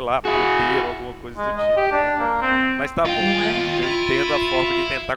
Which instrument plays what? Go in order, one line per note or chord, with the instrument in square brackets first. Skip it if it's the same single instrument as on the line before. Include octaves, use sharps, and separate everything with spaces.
[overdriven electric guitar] E4 F#4 [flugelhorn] G#4
[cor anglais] G#3
D#5
G4
D4
A#3
C4
[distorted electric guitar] D#2 G5 [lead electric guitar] F4
[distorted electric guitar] E4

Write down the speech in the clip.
lá, poder ou alguma coisa do tipo, né, cara? Mas tá bom. Não é? Eu entendo a forma de tentar